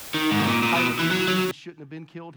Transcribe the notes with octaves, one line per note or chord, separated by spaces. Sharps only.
D#3
G#2
B2
A#2
A#2
B2
E3
F#3
F#3